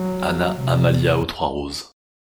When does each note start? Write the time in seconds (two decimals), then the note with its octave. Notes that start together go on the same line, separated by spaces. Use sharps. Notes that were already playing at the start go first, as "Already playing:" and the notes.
Already playing: F#3
0.61 C3